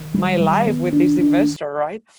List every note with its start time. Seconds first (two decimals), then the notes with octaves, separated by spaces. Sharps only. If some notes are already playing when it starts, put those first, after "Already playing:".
Already playing: D#3
0.14 G3
0.40 G3
0.67 B3
0.93 D4
1.19 D4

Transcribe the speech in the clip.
my life with this investor right?